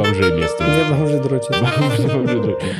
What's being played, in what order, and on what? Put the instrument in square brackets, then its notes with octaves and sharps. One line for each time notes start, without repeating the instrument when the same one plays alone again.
[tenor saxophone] A4 [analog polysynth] A#4
[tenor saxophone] A#4
[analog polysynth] D5
[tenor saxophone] A4
[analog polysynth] A#4
[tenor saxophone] F4
G4
F4
D#4
C4
D4
D#4
[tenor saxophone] D4 [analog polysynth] C5